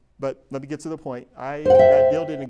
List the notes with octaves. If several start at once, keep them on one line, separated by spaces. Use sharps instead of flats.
C5 E5 F#5 G5